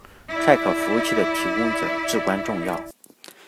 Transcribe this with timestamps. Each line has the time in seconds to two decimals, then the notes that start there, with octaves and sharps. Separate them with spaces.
0.29 E4 D5